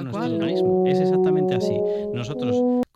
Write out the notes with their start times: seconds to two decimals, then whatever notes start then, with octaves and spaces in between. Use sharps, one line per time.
0.11 E3
0.49 F#3
1.60 G#3
2.35 B3